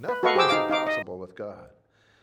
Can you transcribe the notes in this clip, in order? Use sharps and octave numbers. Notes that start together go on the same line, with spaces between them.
B4
F#4 A4 B4 D#5 F5 C#6
G4 G#4 C5 D6 E6
D#4 F5 D6
D#4 F5 D6
D#5